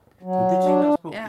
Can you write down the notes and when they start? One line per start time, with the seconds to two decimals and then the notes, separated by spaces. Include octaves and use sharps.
0.23 F#3
0.63 D4